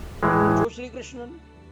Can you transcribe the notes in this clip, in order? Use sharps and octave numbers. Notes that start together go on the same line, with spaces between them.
A2 E3 G#3